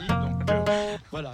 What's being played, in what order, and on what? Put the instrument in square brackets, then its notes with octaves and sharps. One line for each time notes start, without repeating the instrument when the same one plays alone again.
[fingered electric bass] F2 C3 F3 [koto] A#3
[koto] G#3
G#3